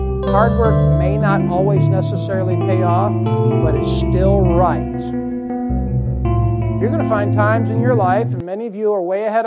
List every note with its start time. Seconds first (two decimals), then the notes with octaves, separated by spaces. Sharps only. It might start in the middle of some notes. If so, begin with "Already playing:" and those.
Already playing: C2 G4
0.09 C3
0.23 C5
0.27 G3 B4 D5
0.47 D2
0.64 D3 C5 E5
0.83 D2
1.02 D3
1.21 G3
1.30 E4
1.40 C4 F4
1.58 D3
1.77 A2 E4
1.95 A2
2.15 E3
2.33 A2
2.51 A2 F4
2.61 G4
2.71 A2 F4
2.89 A2 F4
3.08 A2
3.26 B2 F4 A4
3.45 B2
3.51 E4 G4
3.63 C2
3.76 F4
3.82 C2
4.01 B2 E4
4.19 C2
4.26 F4
4.39 B2
4.45 E4
4.50 F4
4.57 B3
4.75 B3
4.94 B3
5.13 B3
5.32 B3
5.50 B3
5.69 C2
5.88 B2
6.07 C2
6.25 A2 F4
6.43 A2
6.62 A2 E4
6.81 C4
7.00 C4 F4
7.19 A2
7.37 A2
7.56 C4
7.75 B2
7.93 B3
8.11 B2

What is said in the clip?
hard work may not always necessarily pay off, but it's still right. You're going to find times in your life, and many of you are way ahead